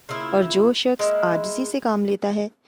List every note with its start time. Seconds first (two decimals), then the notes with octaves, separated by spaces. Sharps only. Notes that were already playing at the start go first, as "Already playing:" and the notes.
0.09 C#3 A#3 E4 F4
0.99 G#3 A#3 E4